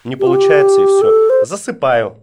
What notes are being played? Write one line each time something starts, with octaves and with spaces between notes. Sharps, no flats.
G4
F4
G4
A4
C5